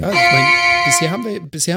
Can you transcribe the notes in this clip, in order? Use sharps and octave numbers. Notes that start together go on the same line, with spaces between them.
F4 B6 C#7 D7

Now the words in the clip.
Ja, also ich meine, bisher haben wir, bisher